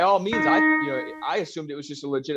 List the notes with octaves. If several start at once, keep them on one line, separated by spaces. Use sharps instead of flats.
D#4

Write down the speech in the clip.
all means, I you know I assumed it was just a legit.